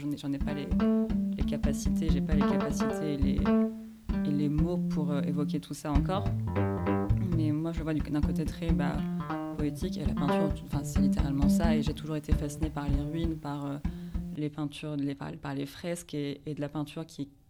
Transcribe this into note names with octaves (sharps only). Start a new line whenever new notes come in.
A3
G3
G3
A3
G3
A3
A3
G3
F3
G3
A3
G3
A3
G3
A3
G3
G3
G3
A3
A3
G3
F3
D#3
G2
A2
F2
G2
F2
G2
A2
A#2
D3
D#3
F3
F3
F3
G3
F3
D3
D#3
D3
G3
A3
F3
G3
D#3
D3
G3
D#3
G3
A3
D#3
D3
D#3
C3
D3
D#3
F3
F3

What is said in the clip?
j'en ai, ai pas les, les capacités, j'ai pas les capacités et les, et les mots pour euh, évoquer tout ça encore. Mais moi je le vois d'un côté très... Bah, poétique. Et la peinture, c'est littéralement ça. Et j'ai toujours été fascinée par les ruines, par euh, les peintures, les, par, les fresques et, de la peinture qui est